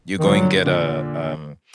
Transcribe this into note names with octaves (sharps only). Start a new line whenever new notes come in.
D#3
A#2 D3 F#3
A#2 D3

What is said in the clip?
You go and get a. Um,